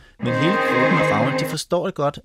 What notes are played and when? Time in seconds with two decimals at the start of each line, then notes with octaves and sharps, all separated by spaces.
0.23 D#3 C4 C#4 G#4 C5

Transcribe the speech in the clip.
men hele gruppen af ravne, de forstår det godt.